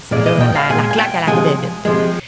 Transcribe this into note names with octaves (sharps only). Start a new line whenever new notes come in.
A#2 G#3 D5
D#5
G5
F5
A#2 G#3 G#5
G#5
G5
C3 F3 G#3 G#5
C3 F3 G#3